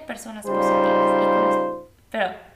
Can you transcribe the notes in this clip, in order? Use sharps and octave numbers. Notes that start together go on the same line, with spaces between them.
C#3 G3 D#4 F4 C5